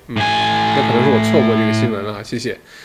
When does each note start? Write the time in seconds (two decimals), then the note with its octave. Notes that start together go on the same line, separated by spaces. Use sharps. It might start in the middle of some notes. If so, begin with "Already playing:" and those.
0.17 A2 G#5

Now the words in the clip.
嗯，那可能是我错过这个新闻了，谢谢。